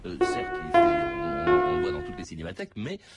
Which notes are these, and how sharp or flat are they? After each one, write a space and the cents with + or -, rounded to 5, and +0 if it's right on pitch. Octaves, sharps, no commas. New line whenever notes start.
F#4 -5
F4 -35
F#4 -45